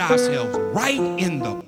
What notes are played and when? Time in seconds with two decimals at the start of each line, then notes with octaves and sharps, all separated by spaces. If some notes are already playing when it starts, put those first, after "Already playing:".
0.10 B3
0.54 A4
0.98 F3
1.40 F4